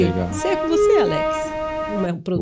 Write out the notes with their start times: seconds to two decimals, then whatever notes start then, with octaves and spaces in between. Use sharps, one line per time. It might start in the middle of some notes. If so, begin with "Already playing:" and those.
Already playing: A#3
0.32 D#4
0.70 G#4
1.08 D#4
1.47 D#4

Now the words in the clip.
Ah, legal. Isso é com você, Alex. Uma produtora.